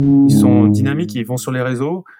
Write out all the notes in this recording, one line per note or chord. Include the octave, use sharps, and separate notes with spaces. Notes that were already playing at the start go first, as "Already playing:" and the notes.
Already playing: C#3
G#2